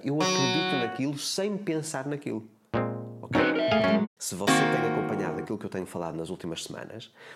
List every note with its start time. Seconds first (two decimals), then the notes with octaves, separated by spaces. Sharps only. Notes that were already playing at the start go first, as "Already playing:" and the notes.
0.20 F#3
2.74 A#2 G#3 C4
3.35 F#3 C4 C#4 D#4 B4
3.56 A#4 E5
3.71 D#2 A3 G#4 F5 G#5
3.84 F#3 G#3 C#4
4.47 D#3 A#3 C4 F#4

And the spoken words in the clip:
Eu acredito naquilo sem pensar naquilo. Ok? Se você tem acompanhado aquilo que eu tenho falado nas últimas semanas,